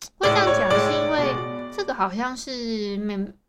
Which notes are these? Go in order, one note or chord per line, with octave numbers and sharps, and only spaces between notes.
A2 G#3 D5
C#5
A2 G#3 D5
B2 G#3